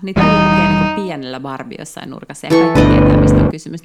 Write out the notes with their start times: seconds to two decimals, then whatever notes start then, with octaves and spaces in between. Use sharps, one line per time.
0.16 F1 E3 G3 D#4
2.50 E3 A4 C#6
2.75 G1 D2 D3 B4 D5 D#5